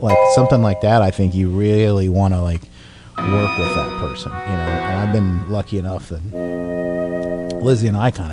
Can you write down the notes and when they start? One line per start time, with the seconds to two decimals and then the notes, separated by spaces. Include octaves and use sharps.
0.09 C5 D#5 G5 B5
3.18 A1 F2 D#6
3.65 F#3 B3
4.33 F#4
4.67 E2 C5
6.33 F2 D#5